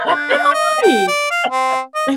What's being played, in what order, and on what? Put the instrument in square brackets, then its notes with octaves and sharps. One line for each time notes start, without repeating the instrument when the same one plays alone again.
[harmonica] D4
D#5
G5
D5
F5
C4
D#5